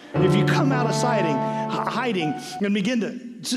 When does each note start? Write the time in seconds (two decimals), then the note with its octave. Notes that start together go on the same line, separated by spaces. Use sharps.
0.14 D3 F3 F#3
0.72 A3
2.21 F#5